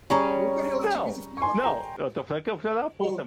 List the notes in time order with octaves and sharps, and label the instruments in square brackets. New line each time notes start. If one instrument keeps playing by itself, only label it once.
[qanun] G3 C#4 G#4 [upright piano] A#5 C#6
[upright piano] C#6
G#5 C6
G5 A#5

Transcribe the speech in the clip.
Nunca relativize o filho da não, puta. Não, eu tô falando que é um filho da puta, Ponto.